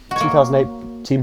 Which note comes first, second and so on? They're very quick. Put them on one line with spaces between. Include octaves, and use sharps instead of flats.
F#4 C#5 A#3